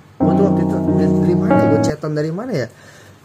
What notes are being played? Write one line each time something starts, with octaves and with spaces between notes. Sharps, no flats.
F#2 D#3 F#3 C4
F#2 D#3 F#3
A2 F3 A#3 C#4 D#4